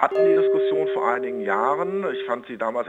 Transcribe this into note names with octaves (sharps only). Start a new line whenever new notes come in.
G4 D#5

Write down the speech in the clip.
hatten die Diskussion vor einigen Jahren. Ich fand sie damals